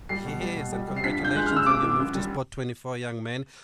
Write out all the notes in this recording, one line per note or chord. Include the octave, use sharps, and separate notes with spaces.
G3 C7
B2
G3
B2
G3
G3
C7
G2 B6
G2 G6
G#3 F#6
F6
F#2
E6
F#2 D6
D#3
F#2
G3